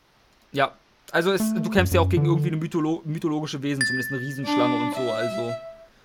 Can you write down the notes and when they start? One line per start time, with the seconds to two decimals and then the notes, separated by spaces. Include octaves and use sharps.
1.40 A3
1.78 F#2
1.91 F#2
2.17 D3
3.81 A6
4.44 D4
4.94 E5